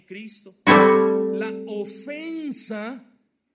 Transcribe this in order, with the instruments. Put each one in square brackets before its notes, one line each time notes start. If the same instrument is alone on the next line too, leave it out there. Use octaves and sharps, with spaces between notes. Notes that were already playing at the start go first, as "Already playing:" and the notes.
[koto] G3 A3 C4 E4 F#4